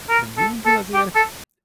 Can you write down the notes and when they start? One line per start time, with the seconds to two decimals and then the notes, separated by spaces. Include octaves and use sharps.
0.09 A#4
0.37 A4
0.66 A4
0.94 G4
1.15 A4